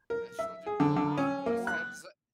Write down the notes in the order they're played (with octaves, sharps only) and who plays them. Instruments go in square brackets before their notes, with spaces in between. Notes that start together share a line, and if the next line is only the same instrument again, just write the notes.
[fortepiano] A#4
E5
G#4
D3
D3
C#4
A#3
F#6